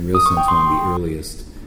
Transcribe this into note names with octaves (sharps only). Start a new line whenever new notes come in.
D#6
C#6
G5
C6